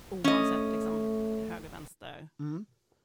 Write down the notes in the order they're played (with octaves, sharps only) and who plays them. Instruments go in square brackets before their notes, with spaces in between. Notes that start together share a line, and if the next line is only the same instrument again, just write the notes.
[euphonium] A3 [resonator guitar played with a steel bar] C#4 D#5